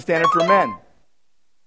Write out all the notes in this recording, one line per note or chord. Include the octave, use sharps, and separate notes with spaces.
D#5
C#6
D#6
E5
C6